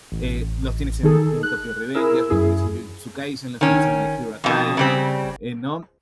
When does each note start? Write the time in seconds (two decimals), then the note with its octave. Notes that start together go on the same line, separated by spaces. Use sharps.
0.12 A1
1.03 D#3 D#4 G#4 A4
1.43 F#6
1.95 E4 G#4 A#4 E6
2.30 F#2 E4 G#4
3.61 D#3 C#4
4.44 F2 B2
4.77 C#3 G3 C4